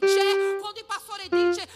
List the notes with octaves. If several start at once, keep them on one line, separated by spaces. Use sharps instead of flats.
G4
F4